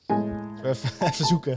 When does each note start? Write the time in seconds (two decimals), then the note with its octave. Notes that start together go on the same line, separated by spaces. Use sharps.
0.09 A2 G#3 G#5
1.01 A5
1.23 A5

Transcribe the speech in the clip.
Even, even zoeken.